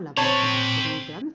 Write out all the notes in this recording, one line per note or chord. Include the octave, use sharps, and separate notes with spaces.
C4 C5 C#5 A5 A#5